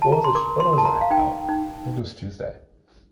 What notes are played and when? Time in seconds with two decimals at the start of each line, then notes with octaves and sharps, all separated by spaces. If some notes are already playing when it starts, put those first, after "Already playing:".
0.02 A5
0.12 A#5
0.24 C6
0.35 A#4 D6
0.60 C6
0.73 A#4 A5
0.85 A#5
1.01 F5
1.11 D#4 G5
1.48 D#4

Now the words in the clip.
What was it? When was I out? I think it was Tuesday